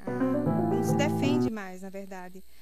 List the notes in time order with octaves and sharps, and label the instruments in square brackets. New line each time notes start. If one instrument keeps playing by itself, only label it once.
[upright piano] B2 B3
C4
D4
A2 E3 E4
F4
G4
A2 E3
B2